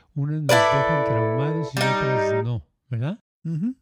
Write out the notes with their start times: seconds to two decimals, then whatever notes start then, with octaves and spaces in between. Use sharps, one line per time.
0.49 E4 A4 B4 D5
1.77 G3 D#4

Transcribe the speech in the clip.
unas nos dejan traumados y otras no, ¿verdad?